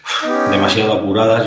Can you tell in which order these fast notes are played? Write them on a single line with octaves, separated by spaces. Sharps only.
D#4 B3 G4 C#4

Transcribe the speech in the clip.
demasiado apuradas.